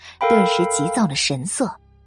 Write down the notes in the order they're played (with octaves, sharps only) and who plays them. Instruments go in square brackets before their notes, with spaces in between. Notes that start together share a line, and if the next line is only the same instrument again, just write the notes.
[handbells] A4 A#4 F5 G5 B5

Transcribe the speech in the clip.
顿时急躁了神色，